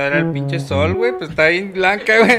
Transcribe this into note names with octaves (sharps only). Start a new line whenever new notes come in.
E3
C#3
F#2
F#4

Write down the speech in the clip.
era el pinche sol, güey, pues está bien blanca, güey.